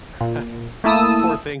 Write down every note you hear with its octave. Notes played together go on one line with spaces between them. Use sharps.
A#2
A3 A#3 E4 A5 D#6 E6